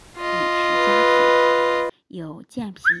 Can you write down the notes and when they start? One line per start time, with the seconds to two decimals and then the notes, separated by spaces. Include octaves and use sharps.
0.18 F4 D#5
0.77 B4